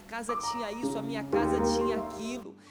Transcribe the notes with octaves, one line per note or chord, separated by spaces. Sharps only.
D6
A#5
C#3
D#2
A#3
C6
E5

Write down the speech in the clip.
casa tinha isso, a minha casa tinha aquilo.